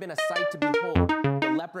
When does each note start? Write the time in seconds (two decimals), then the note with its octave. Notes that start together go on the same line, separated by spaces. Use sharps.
0.18 D#5
0.36 D5
0.62 D4
0.74 A#4
0.95 F2
1.09 D#4
1.24 C#3
1.42 D#4